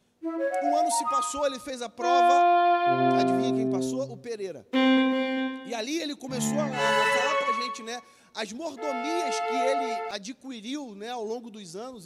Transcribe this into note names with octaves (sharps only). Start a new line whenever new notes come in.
E4
C#5
F#5
F5
A#5
D#6
F4
C3
C4
C4
D2
A4 C#5 B5 E6 F#6
C#6
A4 F5